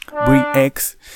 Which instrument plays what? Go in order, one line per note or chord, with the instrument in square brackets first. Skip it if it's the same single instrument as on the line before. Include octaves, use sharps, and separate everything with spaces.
[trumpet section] D4